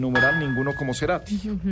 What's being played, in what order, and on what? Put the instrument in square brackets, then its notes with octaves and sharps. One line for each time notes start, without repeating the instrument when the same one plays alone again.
[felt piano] G#6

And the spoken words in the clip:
numeral Ninguno como Cerati.